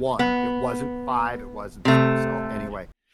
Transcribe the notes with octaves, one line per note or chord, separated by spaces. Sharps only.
B3
C3 A3